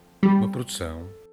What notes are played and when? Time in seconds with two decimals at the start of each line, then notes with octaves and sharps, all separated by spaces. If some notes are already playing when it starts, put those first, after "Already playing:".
0.23 G3